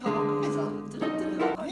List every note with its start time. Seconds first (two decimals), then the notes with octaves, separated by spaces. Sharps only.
0.06 G2 D3 G#3
1.01 B1 D#4 D#5
1.40 E4 F4 A4 A#4 F#5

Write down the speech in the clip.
あ若いじゃん。トゥルトゥル若い。